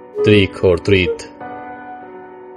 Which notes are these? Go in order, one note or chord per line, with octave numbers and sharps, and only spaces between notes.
G#4
G#4
A#4